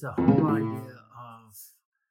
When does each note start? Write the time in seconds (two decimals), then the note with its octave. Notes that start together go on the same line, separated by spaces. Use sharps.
0.18 F2
0.28 C#3
0.38 D#3
0.48 A2